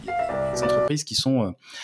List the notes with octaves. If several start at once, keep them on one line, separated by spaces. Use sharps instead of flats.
F5
E5
C2 D5
B2
D5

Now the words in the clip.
y a des entreprises qui sont,